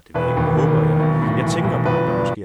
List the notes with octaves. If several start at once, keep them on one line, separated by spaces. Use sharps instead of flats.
E1 B4
D#2
D#3
E1
B1
A2
E3
B1
G1 B4
G2